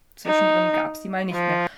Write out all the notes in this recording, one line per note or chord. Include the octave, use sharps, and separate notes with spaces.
D#4
F3